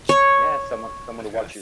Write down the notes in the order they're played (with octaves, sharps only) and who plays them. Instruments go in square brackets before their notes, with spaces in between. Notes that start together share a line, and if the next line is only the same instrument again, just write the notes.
[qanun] C#5